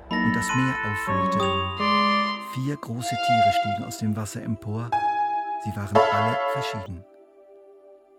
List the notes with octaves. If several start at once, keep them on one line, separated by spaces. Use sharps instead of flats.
F#3 A#3 D#4 A4 B5 A#6
A5 C6 F#6 D#7
F#3 G3 C#4 C#5
F#2 G4 C#6 D#6 F7
G#3 D5 C6
F5
G#5
A4 C#5 E5 F5 B5